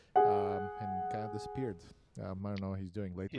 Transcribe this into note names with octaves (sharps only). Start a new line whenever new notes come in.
G#4 F#5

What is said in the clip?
um, and kind of disappeared. Um, I don't know what he's doing lately.